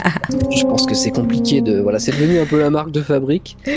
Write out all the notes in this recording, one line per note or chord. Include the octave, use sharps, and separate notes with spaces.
C4
C#4
C4
A#3